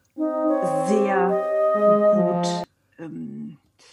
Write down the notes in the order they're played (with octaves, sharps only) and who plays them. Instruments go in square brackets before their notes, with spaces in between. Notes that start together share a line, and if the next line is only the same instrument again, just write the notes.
[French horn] C4 [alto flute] D#4
[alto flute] C#5
G4
D#5
[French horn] G#3
F3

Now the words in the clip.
sehr gut, ähm,